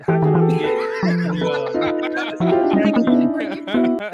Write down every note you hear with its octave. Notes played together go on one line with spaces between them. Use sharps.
E3 G4 A4
D#3 F#4 G#4
E3
G4 A4
A4 B4
F#3
F3
A4 B4
D#4 F4
F3 E4 F#4
F4 G4
D4
G3 C#4 D#4
G#3
A#3
B3 D4 E4
B3 E4 F#4